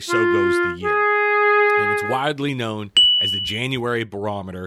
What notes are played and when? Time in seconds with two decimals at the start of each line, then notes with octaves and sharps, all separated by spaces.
0.09 F4
0.84 G#4
2.97 F#7